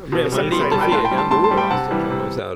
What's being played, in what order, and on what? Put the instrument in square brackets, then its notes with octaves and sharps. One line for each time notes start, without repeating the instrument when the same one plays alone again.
[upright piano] B2
G3
B2 C6
B5
G3 A5
G5 B5
A2 A5 C6
G5 B5
G3
A5 C6
A2 A5 C6
A5 C6
G3
G5 B5
C3 F#5 A5
E3 G3
C3